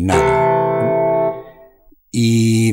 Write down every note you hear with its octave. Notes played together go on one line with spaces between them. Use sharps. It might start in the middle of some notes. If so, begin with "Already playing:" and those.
C3 E3 A3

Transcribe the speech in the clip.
nada. Y